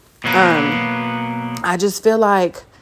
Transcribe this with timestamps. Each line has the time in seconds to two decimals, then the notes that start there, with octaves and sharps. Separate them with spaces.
0.24 B2 F#3 A#3 B3